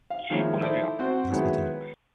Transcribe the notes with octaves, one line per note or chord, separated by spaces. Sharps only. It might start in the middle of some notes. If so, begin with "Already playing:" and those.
F5
D#3 F3 G#3 A#3 C#4 E4
D#4 E4 A4 C5 D5
C4 F#4 C5 F#5
D#3 F#3 G#3 B3 E4
B4